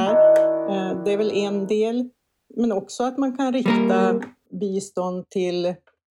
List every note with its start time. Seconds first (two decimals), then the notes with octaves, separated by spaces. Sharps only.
0.05 D#3 D4 E4 F#4
3.66 G3 A#3 A#4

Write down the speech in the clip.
där. Eh, det är väl en del. Men också att man kan rikta bistånd till